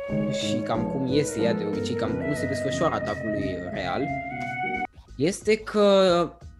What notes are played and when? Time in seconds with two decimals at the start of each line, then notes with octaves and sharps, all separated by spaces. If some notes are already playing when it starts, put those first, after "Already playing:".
Already playing: C#5
0.09 D#3 G#3
0.42 G#2
0.74 F3 G#3 B3
1.07 G#2 B4
1.28 A#4
1.39 F3 G#3 B3
1.50 A4
1.72 G1 A#4
1.88 A#4
2.04 F2 C#3 F3 B4
2.21 E5
2.36 G1 D#5
2.68 F2 C#3 F3
3.01 F1
3.33 F2 C#3
3.66 F1 F5
3.70 E5
3.99 F2 C#3 F5
4.31 B2 F#5
4.63 F#3 A#3 D4